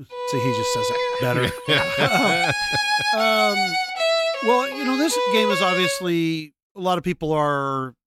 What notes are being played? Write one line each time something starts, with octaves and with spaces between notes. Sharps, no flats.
B4
C#5
F#5
G#5
F#5
E5
C#5
G#4
B4
C#5